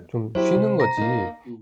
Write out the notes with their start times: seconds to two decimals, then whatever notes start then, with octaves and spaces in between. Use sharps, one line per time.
0.35 F#3 E4 G4 C5
0.56 C3
0.80 A#5 A#6
0.97 A#3 D#4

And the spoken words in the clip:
좀 쉬는 거지 음.